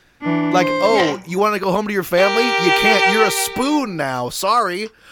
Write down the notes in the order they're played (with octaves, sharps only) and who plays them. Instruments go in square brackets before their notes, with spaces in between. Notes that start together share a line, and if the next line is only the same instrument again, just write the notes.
[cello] E3 D4
C5
[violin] G4 A#4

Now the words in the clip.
Like, oh, Yeah. you want to go home to your family? You can't. You're a spoon now. Sorry.